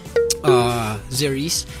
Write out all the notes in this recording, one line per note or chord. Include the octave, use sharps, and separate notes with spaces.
A#4
F#4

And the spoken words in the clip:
uh, Zeris,